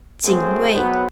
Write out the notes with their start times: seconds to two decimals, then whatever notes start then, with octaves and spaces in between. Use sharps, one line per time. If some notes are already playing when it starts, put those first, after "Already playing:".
0.25 F#2 A3 C4 G#4 C5
0.74 B1 F#3 B3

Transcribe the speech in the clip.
警卫。